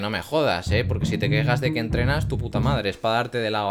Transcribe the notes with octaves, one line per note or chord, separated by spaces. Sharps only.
F1 B1 F#2
D#3 F3 A3
A1 B2 D3
D#3
G1 C2 G#2 E3
C#2 B2 A3 C#4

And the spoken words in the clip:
no me jodas, ¿eh? Porque si te quejas de que entrenas, tu puta madre, es para darte de lado